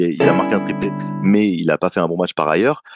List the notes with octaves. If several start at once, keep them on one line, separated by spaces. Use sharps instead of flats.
D3 G3 B3 C#4 E4 A4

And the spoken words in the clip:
il a marqué un triplé, mais il n'a pas fait un bon match par ailleurs,